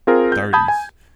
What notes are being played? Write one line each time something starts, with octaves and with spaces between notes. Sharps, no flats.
C4 F4 G#4 A#4
G6
A5 B5 D#6 G6 G#6
G#5